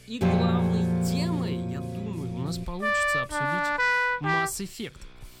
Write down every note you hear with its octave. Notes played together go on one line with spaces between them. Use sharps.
F2 A#2 F3 F#3 G4 A4
D5
D4
B4
G4